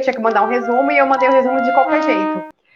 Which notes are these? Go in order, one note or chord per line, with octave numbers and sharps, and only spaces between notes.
G4
F5
B5
F5
D#4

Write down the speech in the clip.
tinha que mandar um resumo e eu mandei o resumo de qualquer jeito.